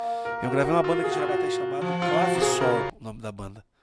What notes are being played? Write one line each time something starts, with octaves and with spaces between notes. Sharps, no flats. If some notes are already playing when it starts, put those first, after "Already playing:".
Already playing: A#3
A#4
F#4
F#4
F4
G#4
F#4
F4
F#4
F3
F4
F3
F#4
C3
G#4
C#3 A#4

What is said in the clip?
Eu gravei uma banda aqui de Gravataí chamado Clavissol, o nome da banda.